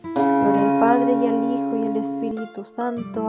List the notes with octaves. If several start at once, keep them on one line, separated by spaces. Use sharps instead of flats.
C#3
D#5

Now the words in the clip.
Gloria al Padre y al Hijo y al Espíritu Santo.